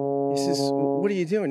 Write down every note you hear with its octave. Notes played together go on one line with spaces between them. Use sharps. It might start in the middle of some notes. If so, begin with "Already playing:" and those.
Already playing: C#3
C#3